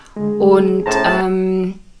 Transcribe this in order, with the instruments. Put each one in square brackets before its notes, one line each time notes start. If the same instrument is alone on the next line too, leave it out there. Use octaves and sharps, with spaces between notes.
[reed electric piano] D3 G#3 [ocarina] G#4
[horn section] A2 A5 [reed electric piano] C#4 C5 A#5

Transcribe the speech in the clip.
Und ähm,